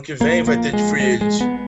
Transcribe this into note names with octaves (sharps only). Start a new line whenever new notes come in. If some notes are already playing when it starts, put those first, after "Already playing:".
A#1 A#2 A#3
A#3
G#3
G#3
G#3
B3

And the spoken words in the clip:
que vem vai ter de free agent